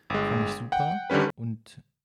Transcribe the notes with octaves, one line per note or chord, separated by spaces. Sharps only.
G1 G#3
F#5 G5
D3 D#3 G3 C#4 B4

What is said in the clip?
Fand ich super. Und